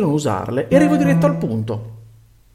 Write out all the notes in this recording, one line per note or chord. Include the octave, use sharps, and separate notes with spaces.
F3
E3